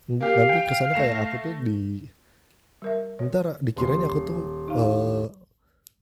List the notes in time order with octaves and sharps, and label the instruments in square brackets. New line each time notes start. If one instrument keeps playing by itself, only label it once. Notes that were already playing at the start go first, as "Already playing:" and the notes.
[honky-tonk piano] A#3 G4 [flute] F5
[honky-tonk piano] G5
A3 A#6 E7
[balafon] G3 A#4 E5
C#5
[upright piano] D#1 C6
[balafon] D#4 F5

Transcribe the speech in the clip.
nanti ke sana kayak aku tuh di ntar dikiranya aku tuh uh,